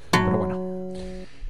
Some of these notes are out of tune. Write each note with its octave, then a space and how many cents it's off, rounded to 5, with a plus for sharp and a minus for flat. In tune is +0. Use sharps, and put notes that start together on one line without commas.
F#3 +0 A5 +0 C6 -45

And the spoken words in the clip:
Mm. Pero bueno.